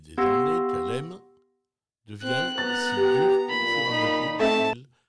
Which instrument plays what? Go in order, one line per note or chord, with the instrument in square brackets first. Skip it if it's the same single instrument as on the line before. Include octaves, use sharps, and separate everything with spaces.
[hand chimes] B3 G4 F#5 C6 E6 A#6
[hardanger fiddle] C4 [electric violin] F#6
[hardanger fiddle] B3 A#5 [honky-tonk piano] A6
[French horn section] G4
[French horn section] A#2 [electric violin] B5
[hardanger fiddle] D#4
[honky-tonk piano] A3 C4 E5 [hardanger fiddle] A5